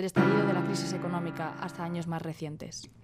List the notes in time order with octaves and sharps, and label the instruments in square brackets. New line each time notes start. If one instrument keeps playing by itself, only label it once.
[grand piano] C#3 E3 F3 G3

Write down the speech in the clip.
el estallido de la crisis económica hasta años más recientes?